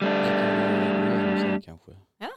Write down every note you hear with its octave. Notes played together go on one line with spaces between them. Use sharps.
G3 A3 D4